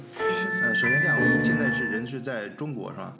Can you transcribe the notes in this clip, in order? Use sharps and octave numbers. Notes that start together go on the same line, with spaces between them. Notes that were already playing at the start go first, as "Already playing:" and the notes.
A2 F#3 A4 A6
D3 F3 B6 D7
D2 B2 A#3